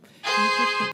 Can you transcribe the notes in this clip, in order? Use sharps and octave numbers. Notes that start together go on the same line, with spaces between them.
G#4 C5